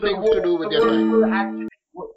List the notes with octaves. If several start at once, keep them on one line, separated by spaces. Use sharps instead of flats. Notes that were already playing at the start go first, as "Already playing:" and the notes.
D#5
A3 E4 A4 F6